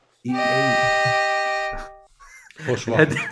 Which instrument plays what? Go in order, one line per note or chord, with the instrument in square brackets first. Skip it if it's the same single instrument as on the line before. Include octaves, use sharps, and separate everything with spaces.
[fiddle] G4 D#5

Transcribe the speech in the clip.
إي إي خوش واحد